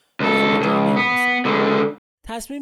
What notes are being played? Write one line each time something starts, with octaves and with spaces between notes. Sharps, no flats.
C#2 A4
C#2
B3
C#2 D3